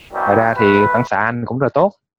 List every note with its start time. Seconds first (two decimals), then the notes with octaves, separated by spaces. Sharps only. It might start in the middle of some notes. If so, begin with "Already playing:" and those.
0.13 C2 F#2 B2 G3
0.56 F2 A3 B4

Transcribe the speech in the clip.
Ngoài ra thì phản xạ anh cũng rất là tốt